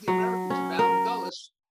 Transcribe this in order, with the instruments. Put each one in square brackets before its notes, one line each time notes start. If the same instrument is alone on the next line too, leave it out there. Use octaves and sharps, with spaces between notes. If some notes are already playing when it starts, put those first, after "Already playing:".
[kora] F#3
C#4
A#4